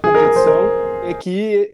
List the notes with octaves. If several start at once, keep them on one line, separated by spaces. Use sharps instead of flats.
G#4
A#4
A#4
C5
A#4